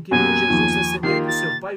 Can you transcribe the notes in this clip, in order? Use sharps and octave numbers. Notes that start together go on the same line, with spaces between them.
F#2 B2 F#3 A#3 G4 G#5
D#2 F3
D#3 A#3 F4 G4 C7
A6